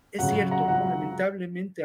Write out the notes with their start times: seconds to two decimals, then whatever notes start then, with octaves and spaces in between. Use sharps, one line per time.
0.19 C#3 F#3 F#5
0.51 F#5 A#5
0.68 F#5